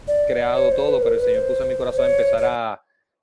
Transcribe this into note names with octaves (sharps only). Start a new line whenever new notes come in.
D5
C#5
C5
B4
A#4
B4
C5
C#5
C#5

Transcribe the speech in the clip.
creado todo, pero el Señor puso en mi corazón empezar a,